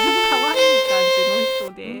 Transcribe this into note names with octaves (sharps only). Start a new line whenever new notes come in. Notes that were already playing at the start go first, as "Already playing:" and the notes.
Already playing: A4
C5
C5